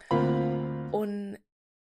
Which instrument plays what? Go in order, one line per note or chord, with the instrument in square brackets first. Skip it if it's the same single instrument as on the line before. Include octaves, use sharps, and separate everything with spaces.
[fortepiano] D2 A#3 C4 F4 B5